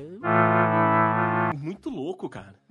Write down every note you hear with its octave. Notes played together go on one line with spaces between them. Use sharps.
A2 E3 A3 F4
E4
F4